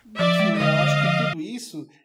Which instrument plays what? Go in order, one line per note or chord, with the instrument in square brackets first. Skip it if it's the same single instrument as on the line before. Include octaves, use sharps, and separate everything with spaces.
[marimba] F3 [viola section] D5 E5
[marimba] G#3
[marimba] D3 [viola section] D#5 F5
[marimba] D3
F3